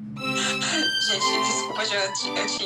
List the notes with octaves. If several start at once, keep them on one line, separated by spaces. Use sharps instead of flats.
C4 G4 E6
G6
A3 C4 G4 C6
B5
B3 D4 G4 D6